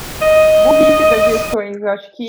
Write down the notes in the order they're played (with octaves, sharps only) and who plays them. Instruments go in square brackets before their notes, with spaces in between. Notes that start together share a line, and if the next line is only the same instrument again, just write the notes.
[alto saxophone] D#5